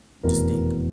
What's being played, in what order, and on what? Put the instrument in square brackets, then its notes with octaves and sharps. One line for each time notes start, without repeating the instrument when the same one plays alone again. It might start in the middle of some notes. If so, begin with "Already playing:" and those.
[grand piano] F1 E2 B2 A#4